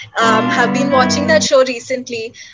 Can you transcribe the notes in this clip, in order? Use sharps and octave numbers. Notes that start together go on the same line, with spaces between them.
B2 G#3 B3 D4 F4
D3 G3 B3
G2 D#3 G3 B3 E4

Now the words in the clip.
um, have been watching that show recently.